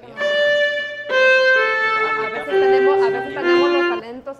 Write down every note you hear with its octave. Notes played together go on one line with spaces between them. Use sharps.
D5
C5
A4
G4
G4
F4